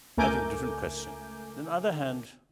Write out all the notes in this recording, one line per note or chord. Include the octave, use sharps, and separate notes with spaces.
C#2 A3 A#4 G#5 D6 G6